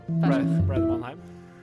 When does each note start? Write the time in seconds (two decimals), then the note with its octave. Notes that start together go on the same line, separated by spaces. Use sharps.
0.09 E3
0.25 C#4
0.43 E3
0.60 F#2
0.76 E4